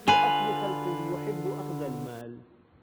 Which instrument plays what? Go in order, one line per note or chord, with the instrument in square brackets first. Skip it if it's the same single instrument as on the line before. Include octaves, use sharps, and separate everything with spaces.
[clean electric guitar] D3 F4 B4 [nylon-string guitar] G#5